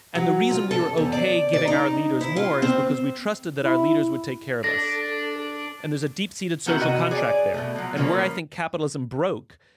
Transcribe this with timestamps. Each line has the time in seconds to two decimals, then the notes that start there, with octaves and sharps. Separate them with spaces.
0.15 F#3
0.51 F4
0.71 A4
0.97 E2
1.12 D5
1.53 D5
1.68 D#4
2.21 E4
2.36 F4
2.62 C4
3.63 E4
4.64 D4 A4 A#6
6.66 B3 C#4 D#4 E4 F#4 A#4
6.80 C3 B3 F#4 D#5
7.11 G#4 C#5 D5 G#5
7.54 B2 A3
7.76 F3 F#3
7.96 C#3 F3 A#3 E4 B4 C#5